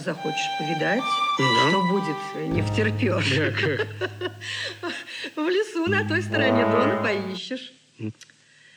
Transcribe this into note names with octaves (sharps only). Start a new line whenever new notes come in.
G5
D6
B5
G4
G#2 D3
G#2
A2 G#3